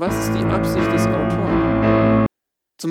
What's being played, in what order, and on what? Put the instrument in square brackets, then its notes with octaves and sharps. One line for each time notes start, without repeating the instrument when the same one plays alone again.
[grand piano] A1 A2 E3
A1 A2 E3
A1 A2 F3
A1 A2 F3
A1 A2 E3 A3 C4
A1 A2 E3 A3 C4